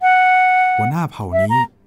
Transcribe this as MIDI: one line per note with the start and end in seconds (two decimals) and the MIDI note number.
0.01 0.89 78
1.33 1.45 76
1.49 1.62 82